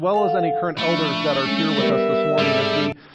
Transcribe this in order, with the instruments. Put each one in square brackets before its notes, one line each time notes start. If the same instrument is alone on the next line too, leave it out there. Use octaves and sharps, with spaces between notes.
[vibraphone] A4 F5 F#5
[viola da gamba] F3 D4 [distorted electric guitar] A3 [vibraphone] B5
[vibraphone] G#3 [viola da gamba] C#4
[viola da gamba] G3 B3 [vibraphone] A#4 [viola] E5
[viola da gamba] G#2 C4 A4 [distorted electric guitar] G3 [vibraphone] G#4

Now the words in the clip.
well as any current elders that are here with us this morning as we